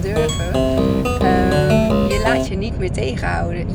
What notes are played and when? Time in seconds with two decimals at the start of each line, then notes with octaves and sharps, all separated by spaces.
0.16 D#3
0.29 C#6
0.55 C3
0.78 C2
1.05 B3
1.21 C2
1.52 D3
1.70 A3
1.90 C#2
2.11 C5
2.26 C3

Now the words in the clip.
durven. Um, je laat je niet meer tegenhouden.